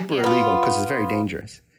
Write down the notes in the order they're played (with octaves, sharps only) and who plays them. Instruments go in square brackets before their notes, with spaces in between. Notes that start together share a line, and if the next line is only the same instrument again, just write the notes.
[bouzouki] B3 F4